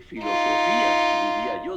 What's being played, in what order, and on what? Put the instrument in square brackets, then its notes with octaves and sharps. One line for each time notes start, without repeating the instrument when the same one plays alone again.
[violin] D#4 F4